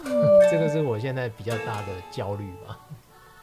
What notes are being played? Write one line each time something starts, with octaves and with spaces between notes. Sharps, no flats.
D5
F#5 G5 A5
E3 A#3 A4
G#4 A4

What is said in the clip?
嗯、 这个是我现在比较大的焦虑吧。